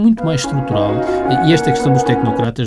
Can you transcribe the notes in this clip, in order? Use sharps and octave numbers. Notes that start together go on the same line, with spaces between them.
B3 F5
C#4
D#4 F#5
F5
F#4
F4
C#4 F#5
A#3
B3
C#4
C#4